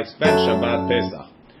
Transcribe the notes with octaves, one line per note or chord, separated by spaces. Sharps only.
F#2 F#3 A4 E5 A5